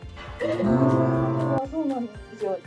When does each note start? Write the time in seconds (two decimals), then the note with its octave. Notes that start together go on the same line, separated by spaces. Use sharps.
0.43 A2
0.53 A#2
0.66 C3
0.77 A2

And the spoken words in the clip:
うん。それまではそうなんですよ。